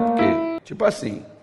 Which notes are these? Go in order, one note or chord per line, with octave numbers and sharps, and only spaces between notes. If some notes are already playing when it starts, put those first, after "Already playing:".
Already playing: A3 A#3
E4